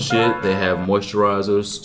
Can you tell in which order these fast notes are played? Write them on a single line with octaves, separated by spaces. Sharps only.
F5 C#5 A4 B4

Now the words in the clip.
shit. They have moisturizers,